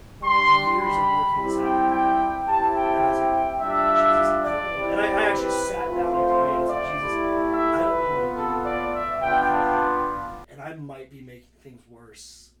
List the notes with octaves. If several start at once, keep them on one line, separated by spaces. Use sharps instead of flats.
G3 D4 G4 C6
B5
G3 C4 E4 G4
G5
G5
C4 E4 G4 A5
G5
G5
G5
G3 D4 F4 E5
D5
C4 E4 G4
D5
B4
A3 C4 F4
C5
D5
A3 E4 G4
E5
B4
B3 F4
A4
D5
E5
B3 D4 F4 G5
A5